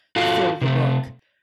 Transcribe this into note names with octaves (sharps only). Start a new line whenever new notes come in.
F4 F#4 A4 F5
C3 A3